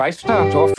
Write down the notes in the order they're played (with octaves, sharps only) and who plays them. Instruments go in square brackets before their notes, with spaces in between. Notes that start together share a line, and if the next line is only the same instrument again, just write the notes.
[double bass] G2 [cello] G4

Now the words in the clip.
I start off